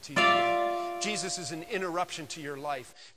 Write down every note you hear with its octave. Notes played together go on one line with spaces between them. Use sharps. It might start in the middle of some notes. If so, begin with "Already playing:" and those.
F4 D5 E5 F5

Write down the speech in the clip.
to you yet? Jesus is an interruption to your life.